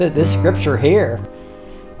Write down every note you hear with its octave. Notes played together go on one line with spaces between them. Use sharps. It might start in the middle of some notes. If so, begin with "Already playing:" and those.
G2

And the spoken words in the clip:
it, this scripture here.